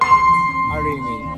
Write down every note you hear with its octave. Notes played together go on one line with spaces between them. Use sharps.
C6